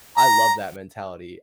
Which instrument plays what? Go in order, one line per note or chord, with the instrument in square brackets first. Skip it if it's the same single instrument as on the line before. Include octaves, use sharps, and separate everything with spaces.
[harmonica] A#5